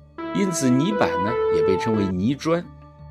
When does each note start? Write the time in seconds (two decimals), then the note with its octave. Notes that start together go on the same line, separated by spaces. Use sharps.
0.18 E4
0.91 B4
1.09 B4
1.28 A4
1.94 E4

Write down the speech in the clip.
因此泥板呢也被称为泥砖。